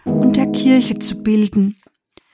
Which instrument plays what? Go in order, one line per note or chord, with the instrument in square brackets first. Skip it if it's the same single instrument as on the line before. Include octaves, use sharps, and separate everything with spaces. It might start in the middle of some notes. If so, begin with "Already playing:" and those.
[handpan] D#3 G#3 B3 E4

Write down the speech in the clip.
und der Kirche zu bilden.